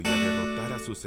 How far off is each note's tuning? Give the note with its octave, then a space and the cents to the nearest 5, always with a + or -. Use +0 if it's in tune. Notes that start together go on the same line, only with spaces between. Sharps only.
A3 +0 D4 +0 F#4 +0